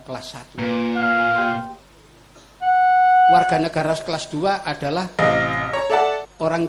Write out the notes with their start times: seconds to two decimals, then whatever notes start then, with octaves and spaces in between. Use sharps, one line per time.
0.59 A#2 A#3 B4
0.96 F5
1.35 G4 G5 C6
2.62 F#5
5.19 A1 C3 D#5 F5
5.73 C#5 A#5
5.90 A4 D5 E5 F#5 A5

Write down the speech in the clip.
kelas 1. Warga negara kelas 2 adalah orang